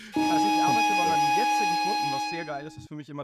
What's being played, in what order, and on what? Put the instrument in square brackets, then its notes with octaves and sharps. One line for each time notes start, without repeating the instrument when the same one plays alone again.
[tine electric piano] D#4 [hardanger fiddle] G#5